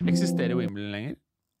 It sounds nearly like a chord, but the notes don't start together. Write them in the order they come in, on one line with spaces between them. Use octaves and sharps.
F3 C4 E3